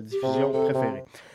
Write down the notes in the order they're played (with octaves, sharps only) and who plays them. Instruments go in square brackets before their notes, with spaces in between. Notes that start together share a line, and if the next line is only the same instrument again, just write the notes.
[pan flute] G4
[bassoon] C3
[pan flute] G#4
[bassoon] C3 [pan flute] A4
[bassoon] C3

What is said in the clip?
diffusion préférées.